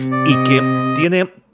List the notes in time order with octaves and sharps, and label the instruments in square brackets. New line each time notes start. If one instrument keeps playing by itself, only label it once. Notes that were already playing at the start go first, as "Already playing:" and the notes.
Already playing: [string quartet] C3
[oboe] D5
D#5